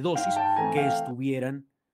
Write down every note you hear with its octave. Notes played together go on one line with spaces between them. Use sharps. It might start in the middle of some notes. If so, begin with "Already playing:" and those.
G#2 F5 G5
G5 A5
E3 A3 C4 G#5 A#5
F5 G5